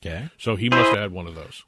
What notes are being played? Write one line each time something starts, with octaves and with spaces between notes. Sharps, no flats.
E4 G#4 C5 D#5 E5